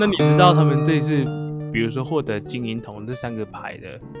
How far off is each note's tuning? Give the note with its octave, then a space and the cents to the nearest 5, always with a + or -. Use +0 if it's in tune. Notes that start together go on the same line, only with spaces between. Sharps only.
D3 +45 D6 -25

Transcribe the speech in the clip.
那你知道他们这次？比如说获得金银铜这三个牌的